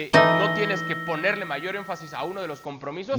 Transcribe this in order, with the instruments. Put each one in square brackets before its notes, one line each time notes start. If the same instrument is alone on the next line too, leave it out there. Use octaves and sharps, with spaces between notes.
[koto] E3 A3 D#4 [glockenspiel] E6 A#6 G7